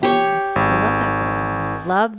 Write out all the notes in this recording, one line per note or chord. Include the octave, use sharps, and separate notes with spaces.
G4 C#5
G#1